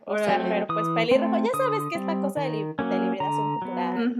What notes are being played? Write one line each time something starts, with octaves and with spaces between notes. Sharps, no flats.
F#3 A3 C4
E3 D#6
A3 C4
D3 D#6
G3 C4
D#3
F#3 A#3 C#4
D3 A#5
F#3 B3